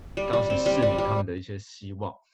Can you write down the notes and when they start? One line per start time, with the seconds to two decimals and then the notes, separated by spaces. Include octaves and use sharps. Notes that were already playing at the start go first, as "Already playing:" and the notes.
0.17 G3
0.33 G3
0.50 C4
0.66 G3
0.82 G3
0.98 G3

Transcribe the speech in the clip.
当时市民他们的一些希望。